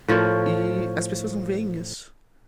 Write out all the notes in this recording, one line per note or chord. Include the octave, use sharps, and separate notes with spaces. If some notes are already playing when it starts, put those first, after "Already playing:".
A2 F3 A#4 C#5